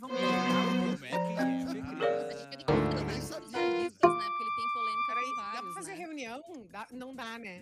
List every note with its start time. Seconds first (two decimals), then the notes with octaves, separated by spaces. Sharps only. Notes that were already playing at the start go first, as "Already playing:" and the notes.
0.10 F#3 B3 C5
1.12 F3 D5 A#5
1.37 C4 D#5
2.00 G#4 A#4 C#5 D5 F5
2.68 D2 G#2 D3 D#3 F3 A3
3.54 F4 A#4 B4 F#5
4.03 F4 D6